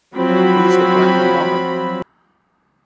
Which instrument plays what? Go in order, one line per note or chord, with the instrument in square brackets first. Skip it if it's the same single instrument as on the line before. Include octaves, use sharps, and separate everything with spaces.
[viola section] F3 F#3 C4 B5